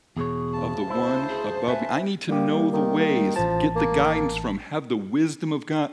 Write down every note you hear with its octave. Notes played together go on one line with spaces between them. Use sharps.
E2 B2 G#4 C#5
D2 C#3 A5
E4 C5
G#4
B4 E5 G#5
G3 A#3 G4
D#3
A1 F3 A5
A#3